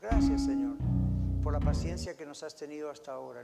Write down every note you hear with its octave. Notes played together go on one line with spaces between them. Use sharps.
C#4 D#4
B1 F#2
D#2